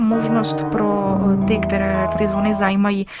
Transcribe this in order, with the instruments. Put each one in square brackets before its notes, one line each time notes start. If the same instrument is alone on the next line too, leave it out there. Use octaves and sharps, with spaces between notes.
[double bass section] D3 D#3 [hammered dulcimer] D#4 F#4 D#5
[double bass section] C#2 A2 G3
[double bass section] E2 [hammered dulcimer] E3
[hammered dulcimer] G#3
G3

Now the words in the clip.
možnost pro e, ty, které ty zvony zajímají,